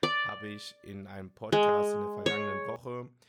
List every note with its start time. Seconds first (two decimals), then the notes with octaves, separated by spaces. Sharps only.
0.03 D5
1.52 G#3
2.26 C#5